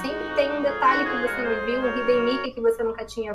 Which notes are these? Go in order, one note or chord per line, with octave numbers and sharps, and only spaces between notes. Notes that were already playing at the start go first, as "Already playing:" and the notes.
Already playing: D#4 F#4
G#3
F2
C#3 G#3
F2 F4 G#4
C#3 G#3 D#4 F#4
F2 F4 G#4
C#3 G#3 F#4 A#4
F2 G#4 C5
C#3 G#3
F#2 A#4 C#5
D#3 F#3 A#3
F#2